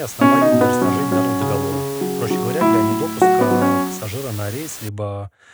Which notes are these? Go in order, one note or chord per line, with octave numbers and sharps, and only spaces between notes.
B2 C#4
D#4
B2
B3
F#3 C#4
F#3 C#4
C#3
C#3
F#3
F#3
A2 E4
A2
F#3 F#4
B3
F#3
C#4